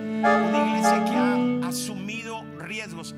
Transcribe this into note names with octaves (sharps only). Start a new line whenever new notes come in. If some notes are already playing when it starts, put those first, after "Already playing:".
Already playing: A3
G#4 D5 F5 G#5
D4
G#4 D5 F5 G#5
B3 D4